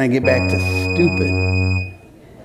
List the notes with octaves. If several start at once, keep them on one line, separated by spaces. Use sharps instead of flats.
F#2 D#7